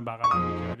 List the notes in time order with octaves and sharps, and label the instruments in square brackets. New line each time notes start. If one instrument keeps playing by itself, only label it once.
[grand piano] C#6
[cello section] F2 F3 A#3 D#4 G#4 [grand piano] D#6